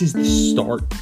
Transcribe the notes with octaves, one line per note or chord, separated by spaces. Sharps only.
A3 D4 A4